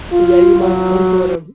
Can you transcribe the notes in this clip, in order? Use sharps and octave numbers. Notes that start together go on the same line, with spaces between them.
F4
F#3